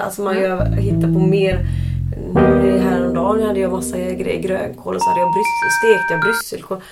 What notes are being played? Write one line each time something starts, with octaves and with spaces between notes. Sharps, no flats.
A1
E3
F1
D#2 A#3 B3 G4 A#4 D#5
A#5
D7
G6
F6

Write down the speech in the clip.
Alltså man Mm. gör, hittar på mer. Nu häromdagen hade jag massa grejer, grönkål och så hade jag brys, stekte jag brysselkål.